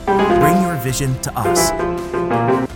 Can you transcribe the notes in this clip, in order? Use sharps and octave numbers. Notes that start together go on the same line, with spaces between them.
G3 G4
G#3 G#4
F3 F4
F3 F4
F3 F4
E3 E4
F3
F3
A#2 A#3
C3 C4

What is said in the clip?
Bring your vision to us